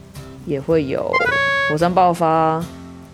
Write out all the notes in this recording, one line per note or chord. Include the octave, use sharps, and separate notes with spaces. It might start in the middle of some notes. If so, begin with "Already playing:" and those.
C6
F5
B4
C#5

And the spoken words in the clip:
也会有火山爆发，